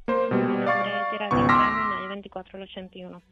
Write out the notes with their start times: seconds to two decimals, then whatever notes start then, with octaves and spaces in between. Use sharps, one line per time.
0.08 A#3 C5
0.31 B2 G3
0.66 D5 F5 C#6 A6
1.31 G#1 C#2 B3 C#6
1.49 C6 D6 E6 F6 A#6 B6